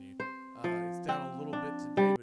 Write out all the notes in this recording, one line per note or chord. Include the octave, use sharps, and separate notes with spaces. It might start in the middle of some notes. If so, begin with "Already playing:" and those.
Already playing: C4
C5
F3
C4
D4
G3